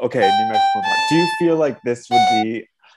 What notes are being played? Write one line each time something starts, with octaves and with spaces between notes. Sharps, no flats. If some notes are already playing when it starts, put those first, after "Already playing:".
G5
G5
A5
F#5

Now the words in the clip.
Okay, New Mexico with Mark. Do you feel like this would be?